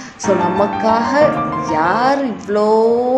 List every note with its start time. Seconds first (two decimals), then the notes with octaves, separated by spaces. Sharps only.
0.24 A2 G3 D4 A#5
0.40 A5
0.56 A5
0.73 G5
0.88 A#5
1.04 C6
1.21 D2 C3 D#3 A#3 D6
1.37 D6
1.52 C6
1.69 A#5
1.85 C5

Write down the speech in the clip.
ஸோ நமக்காக யார் இவ்வளோ